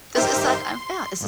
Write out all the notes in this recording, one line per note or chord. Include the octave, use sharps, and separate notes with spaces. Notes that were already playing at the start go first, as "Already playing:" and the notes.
D#4 G4 A#4 C5 E5 G5
C6